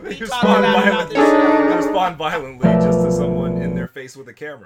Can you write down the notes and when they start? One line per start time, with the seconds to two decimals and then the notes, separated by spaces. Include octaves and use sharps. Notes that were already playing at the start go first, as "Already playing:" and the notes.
0.43 G3 G#3 B4
1.15 D4 D#4 G#4 A4 C#5
2.62 B1 F3 A3 A#4 D5 E5